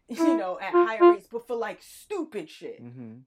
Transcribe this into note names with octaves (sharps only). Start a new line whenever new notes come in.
E4
F4
F4